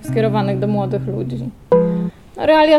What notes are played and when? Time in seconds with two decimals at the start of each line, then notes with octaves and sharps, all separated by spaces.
0.05 C3 D#4
1.72 F3 G#3 B4